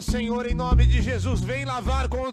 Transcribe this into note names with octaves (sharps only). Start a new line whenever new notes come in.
A3
E3
B1
F#2
B2
C#2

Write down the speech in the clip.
Senhor, em nome de Jesus. Vem lavar com o